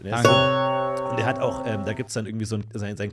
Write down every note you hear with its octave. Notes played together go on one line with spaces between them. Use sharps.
C3 C#5 F#6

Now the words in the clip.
Und er Danke. So, und er hat auch, ähm, da gibt es dann irgendwie so einen, seinen, seinen